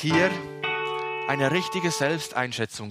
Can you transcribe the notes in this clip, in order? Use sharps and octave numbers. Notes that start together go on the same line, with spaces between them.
D3 G4
F#4 A4 D#6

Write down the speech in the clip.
hier eine richtige Selbsteinschätzung